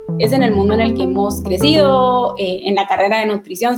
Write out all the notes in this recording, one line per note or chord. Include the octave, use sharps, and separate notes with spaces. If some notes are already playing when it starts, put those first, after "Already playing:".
Already playing: A4
E3
C3
G3
F2
C4 G4
C4
C4
G3
E2
G3
C3 A4
G3 G4